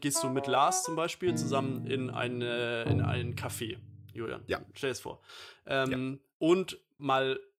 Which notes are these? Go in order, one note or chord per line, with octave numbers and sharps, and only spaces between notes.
E4
C#3
F#4
B4
A#2 C#3 E3 A#3 D#4
G2 A#2 D3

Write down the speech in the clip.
Gehst du mit Lars zum Beispiel zusammen in, eine, in einen Café, Julian. Ja. Stell dir das vor. Ähm, Und mal